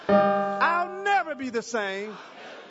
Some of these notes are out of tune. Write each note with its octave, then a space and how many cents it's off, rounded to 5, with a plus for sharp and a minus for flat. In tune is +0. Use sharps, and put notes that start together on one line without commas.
G3 +15 D#5 -35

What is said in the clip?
I'll never be the same.